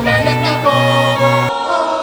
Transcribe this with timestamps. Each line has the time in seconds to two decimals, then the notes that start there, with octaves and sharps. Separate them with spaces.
0.19 B2 A4
0.68 B2 D#5
1.17 B2 C#5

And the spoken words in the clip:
Let it go. No,